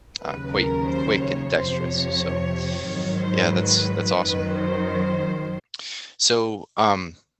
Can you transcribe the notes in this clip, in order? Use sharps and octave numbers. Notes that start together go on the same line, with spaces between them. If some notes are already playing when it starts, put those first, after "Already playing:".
D#2 C#3 F#3 B4
A#4
C5
C#5
F2 C3 F3 C5
C#5
G#2 D#3 F#3 C#5
C5
B4
F#2 D#3 F#3
C5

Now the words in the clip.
uh, quite quick and dexterous so yeah that's that's awesome so um